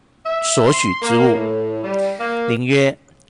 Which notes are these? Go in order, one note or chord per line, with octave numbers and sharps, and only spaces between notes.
E5
C6
A#3
A2
G3
A#3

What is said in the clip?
所许之物，灵曰